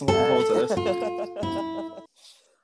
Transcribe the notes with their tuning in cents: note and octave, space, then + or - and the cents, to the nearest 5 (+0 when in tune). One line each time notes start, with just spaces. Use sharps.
A4 +5
F4 +25
E4 -15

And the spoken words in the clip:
I'm looking forward to this.